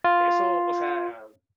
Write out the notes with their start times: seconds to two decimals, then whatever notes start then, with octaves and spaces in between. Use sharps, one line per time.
0.04 F4